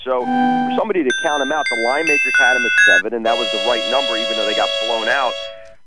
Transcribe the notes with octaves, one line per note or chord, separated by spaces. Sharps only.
B3 G5
G6
C7
E7
F#6
G#6
C#5 E5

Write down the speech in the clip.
So for somebody to count them out, the line makers had them at seven, and that was the right number, even though they got blown out,